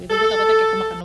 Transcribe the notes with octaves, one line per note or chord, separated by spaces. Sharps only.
A4